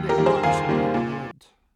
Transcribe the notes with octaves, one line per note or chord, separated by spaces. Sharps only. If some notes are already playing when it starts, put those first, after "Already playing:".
Already playing: D#2
G4 A#4
D#3 G3 A#3
G#4 C5
D#2 F5 G#5
D#3 G3 A#3
A#2